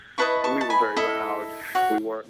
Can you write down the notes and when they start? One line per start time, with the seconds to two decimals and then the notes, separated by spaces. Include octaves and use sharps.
0.18 E4 B4 D#5 A5 C#6
0.44 A5 C#6
0.61 A5
0.70 G#5 B5
0.96 E4 A4 D#5
1.75 F#4 C#5